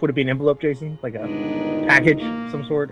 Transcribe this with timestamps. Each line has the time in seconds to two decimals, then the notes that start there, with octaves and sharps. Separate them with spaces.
1.20 G1 D#3 G#3 B3 D4 D#4
2.19 A#3